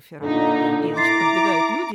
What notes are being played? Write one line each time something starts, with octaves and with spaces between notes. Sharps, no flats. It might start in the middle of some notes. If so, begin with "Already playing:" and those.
A#2 D3 D#4
E4 A#5 C6 D6 A6 C7